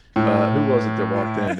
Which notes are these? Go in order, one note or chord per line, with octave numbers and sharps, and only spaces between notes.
A2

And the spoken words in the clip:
uh, who was it that walked in?